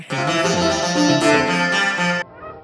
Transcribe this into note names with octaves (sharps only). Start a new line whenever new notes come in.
C3
F4
E3 E4
F3 G4
F3
E4
G3
F3
F3 D4
E4
D3 E4
C4
F3
G3
F3